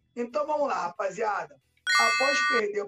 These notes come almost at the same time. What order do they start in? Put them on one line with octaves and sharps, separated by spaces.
F#6 A#6 C7 D6